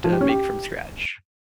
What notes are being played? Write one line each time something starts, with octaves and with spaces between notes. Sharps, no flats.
F3
G4
C#4
G4